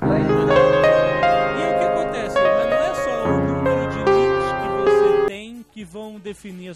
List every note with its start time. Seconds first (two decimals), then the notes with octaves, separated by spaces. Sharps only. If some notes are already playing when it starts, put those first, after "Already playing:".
0.02 C#2 C3 D#3
0.29 G#4
0.50 C#5
0.56 C5
0.73 C#5
0.84 D#5
1.23 F5
2.36 C#5
2.45 D#5
2.72 D#5
2.98 C#5
3.25 F2 C#3 C#5
3.66 C5
4.07 G4
4.87 G#4